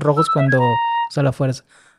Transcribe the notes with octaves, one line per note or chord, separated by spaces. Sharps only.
E6
E6
E5
G#6
A#5